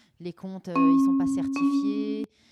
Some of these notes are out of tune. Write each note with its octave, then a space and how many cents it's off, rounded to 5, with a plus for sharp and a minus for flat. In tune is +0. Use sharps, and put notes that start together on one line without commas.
C#4 -35
C#4 +20